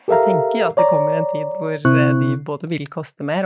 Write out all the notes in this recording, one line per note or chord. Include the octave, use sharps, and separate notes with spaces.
G4 A4 A#4 E5 F5 A#5
C#5 D5 A#5
C3 C4 E4 C#6 F#6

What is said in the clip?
Jeg tenker jo at det kommer en tid hvor eh, de både vil koste mer